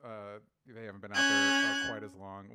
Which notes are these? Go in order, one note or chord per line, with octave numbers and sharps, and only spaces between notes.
C#4 F#6 G#6